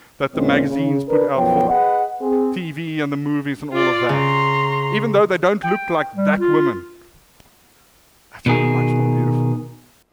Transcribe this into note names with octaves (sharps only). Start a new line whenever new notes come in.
E2 A#2 G#3 C4 C#4
C#3
D4 A#4 B4
B1 F#2 F3 B3 C#5 G5
G#4 B4 D#5 F#5
C4 G#4
F4 D5
C#3 A#5 C6
G5
G3
F4
B2 D#3 G#4